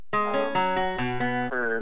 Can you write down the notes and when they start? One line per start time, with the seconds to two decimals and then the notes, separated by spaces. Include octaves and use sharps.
0.13 G#3
0.34 C#4
0.55 F#3
0.76 F#4
0.98 B2
1.20 B3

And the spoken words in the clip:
um, per